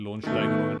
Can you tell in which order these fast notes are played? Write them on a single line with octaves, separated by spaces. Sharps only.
D#3 A3 B2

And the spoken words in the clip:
Lohnsteigerungen